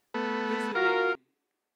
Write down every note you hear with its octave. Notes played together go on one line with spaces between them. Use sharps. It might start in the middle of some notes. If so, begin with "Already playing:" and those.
A3 B3
F4 F#4 A#4